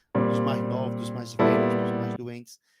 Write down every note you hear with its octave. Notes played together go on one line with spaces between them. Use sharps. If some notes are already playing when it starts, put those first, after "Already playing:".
A#2 G3 C4
A#2 G3 B3 E4 A4